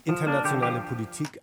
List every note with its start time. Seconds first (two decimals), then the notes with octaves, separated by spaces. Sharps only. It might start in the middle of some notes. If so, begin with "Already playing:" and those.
0.09 F3
0.27 A#3 D4
0.44 D3 G4
0.63 F3 G4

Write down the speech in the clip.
internationale Politik